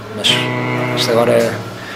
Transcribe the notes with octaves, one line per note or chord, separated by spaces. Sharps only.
B2 D#3